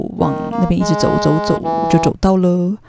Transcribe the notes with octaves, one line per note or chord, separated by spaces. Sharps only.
D#3
A#3
G#3
E3